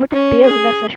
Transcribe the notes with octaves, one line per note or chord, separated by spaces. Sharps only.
C#4
G#4